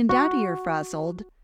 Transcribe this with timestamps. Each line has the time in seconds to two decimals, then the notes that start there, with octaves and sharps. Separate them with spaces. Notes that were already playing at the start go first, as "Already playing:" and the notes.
0.09 F#4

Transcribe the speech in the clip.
and daddy are frazzled,